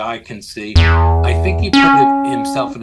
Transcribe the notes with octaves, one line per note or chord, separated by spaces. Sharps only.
E2
C#4